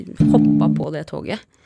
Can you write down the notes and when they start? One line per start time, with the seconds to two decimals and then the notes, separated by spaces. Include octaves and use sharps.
0.20 D#3 A3 D4